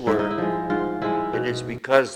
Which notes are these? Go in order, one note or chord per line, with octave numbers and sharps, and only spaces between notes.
G#2 E4
D#4
E4
F3 G#3
G#2 F4
F3 G#3 E4
B2